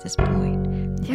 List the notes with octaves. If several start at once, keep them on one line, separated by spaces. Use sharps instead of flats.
F#1